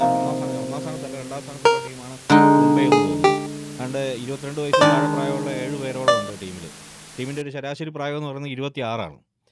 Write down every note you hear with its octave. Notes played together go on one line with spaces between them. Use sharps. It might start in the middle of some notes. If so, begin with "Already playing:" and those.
Already playing: C3 F3 A#3 D#4
A#4
D3 G#3 D#4
G#4
G4
C5
D#3 G#3 D4 D5
D5